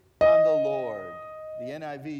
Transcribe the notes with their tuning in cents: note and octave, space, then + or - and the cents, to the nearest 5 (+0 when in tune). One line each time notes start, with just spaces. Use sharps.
D#5 +5